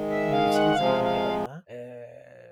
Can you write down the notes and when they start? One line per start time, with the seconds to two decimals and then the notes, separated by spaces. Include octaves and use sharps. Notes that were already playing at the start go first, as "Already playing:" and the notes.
Already playing: D#3 G#3
0.10 E5
0.32 F5
0.54 F#5
0.75 C3 F3 G#3 F5
1.04 F5